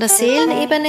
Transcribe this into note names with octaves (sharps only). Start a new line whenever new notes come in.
G4
A3
B4
A#4
B3